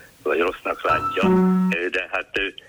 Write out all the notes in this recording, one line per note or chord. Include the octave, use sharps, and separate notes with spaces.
E6
F#3